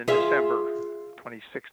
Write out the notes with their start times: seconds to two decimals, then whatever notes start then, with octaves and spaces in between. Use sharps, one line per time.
0.08 F4 G#4 E5